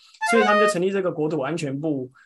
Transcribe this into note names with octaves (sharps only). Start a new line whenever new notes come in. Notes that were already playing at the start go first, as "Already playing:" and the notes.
A5
F5
C5
F#5
D#5